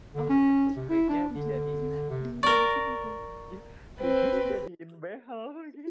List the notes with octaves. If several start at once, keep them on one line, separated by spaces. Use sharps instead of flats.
D3
C#4
C3
E4
D4
D3
C3
A#4 D5 C#6
C4 B4